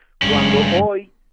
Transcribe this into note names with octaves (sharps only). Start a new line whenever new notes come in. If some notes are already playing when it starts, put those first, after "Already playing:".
F#1 G2 G#3 C#4